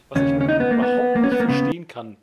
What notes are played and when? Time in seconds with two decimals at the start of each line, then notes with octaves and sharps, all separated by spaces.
0.15 D#2 C#3 C#4
0.41 C#4
0.49 D#4
0.60 B3
0.71 A#3
0.82 B3
1.16 A#3
1.24 C#4
1.32 B3
1.40 A#3
1.49 C#3 B3